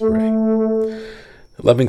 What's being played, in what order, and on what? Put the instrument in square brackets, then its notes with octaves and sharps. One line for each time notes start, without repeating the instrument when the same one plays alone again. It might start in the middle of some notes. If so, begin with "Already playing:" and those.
Already playing: [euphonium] A3